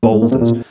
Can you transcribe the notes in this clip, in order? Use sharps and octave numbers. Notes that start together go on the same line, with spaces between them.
A#2
G#2
A#2
C3
A#2